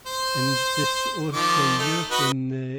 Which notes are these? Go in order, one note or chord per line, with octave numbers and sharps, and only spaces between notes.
C5
D#3 F3 D6
A3 D#4
F#4 B4 D#5